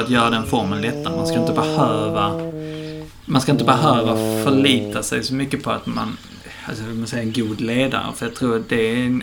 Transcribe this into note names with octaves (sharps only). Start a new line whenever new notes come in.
C#3
D3
E3
D#3
E3
D#3
A#2
A2
G#2